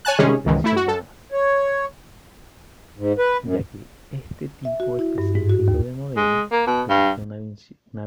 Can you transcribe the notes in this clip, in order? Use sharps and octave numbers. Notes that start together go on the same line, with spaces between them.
C#5 G#5 A5 F#6
C3 D#3 G3 G#3 C#4 G#4
C#2 G#2 D#3 E3
A3 E4
F#4
A4
C#5
G#2
B4
F#2
E5
F#4
E4
G2
G#2
F#4
D#2
G#3
A#3
B2
G2